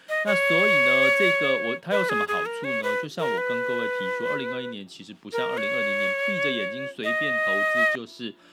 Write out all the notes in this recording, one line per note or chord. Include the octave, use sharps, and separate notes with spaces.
D#5
C#5
B4
G#4
G#4
A#4
C#5
B4
A#4
B4
A#4
C#5
D#5